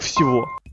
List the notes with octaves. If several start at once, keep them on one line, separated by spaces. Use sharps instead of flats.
C6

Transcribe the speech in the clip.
всего,